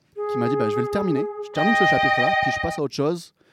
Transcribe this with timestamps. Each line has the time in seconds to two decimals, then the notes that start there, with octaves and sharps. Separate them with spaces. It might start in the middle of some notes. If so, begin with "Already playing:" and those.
0.16 G#4
1.57 D#5 G5